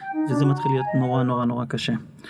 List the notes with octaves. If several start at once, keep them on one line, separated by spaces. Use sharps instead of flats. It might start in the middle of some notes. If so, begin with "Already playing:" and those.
G5
D#4
D4
F#4
A#5
G#5
D#5
F#5
B4
C#6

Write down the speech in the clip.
וזה מתחיל להיות נורא נורא נורא קשה.